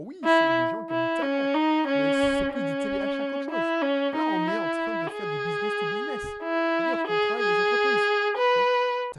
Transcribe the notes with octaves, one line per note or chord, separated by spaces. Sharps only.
E4
E4
C#4
D#4
C#4
C#4
E4
C#4
D#4
E4
G#4
E4
G#4
G#4
B4